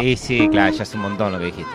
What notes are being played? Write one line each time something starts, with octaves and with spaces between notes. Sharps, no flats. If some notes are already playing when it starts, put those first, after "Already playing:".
D#4
D#4